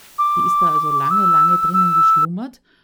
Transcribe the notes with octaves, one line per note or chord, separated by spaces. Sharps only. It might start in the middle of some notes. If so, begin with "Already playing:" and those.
D6
E6
E6